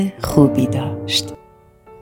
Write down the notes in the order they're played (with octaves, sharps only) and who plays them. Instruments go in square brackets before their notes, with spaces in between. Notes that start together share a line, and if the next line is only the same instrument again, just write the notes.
[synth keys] A#2
[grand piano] D#2 D#3 A#3 D4 [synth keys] G#2
[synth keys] G2
G#2
G2 A#2
G#2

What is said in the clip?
خوبی داشت.